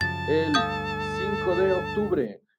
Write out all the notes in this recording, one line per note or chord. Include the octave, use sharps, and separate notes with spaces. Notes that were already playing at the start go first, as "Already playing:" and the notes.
F#2 C#3 F3 A5 A6
D2 G2 A4 F5 D#6 G6